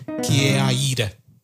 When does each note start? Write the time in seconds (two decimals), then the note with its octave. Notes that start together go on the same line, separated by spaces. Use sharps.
0.08 D#4
0.18 B3
0.29 A#2
0.39 D#4
0.49 G3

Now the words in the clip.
que é a ira?